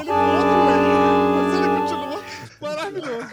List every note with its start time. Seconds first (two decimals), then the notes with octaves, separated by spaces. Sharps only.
0.09 F#2 D4 G#4 D5 G#5 A5